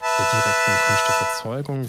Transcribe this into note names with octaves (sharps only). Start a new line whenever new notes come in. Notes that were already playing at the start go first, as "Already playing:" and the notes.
B4 E5 A5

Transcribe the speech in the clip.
der direkten Kunststofferzeugung.